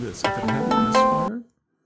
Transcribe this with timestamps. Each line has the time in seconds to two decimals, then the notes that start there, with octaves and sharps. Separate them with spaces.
0.24 G3
0.43 A3
0.48 G3
0.60 B3
0.71 A4
0.77 A3
0.95 C4